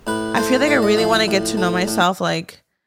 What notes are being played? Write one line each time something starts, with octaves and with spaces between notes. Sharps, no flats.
A2 B4
A3 C5
A2 D5
D#5
F3 F5
E5
A2
A3
A2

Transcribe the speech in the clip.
I feel like I really want to get to know myself like